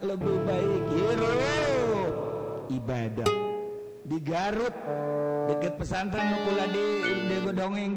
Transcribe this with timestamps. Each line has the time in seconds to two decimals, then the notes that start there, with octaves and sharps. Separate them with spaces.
0.21 B1 A2 D3 F3 E4 A4
3.26 G#4
4.87 D3
6.18 G#3 D4 D5 G#5 A#6
7.03 A#2 F#6 C#7 G7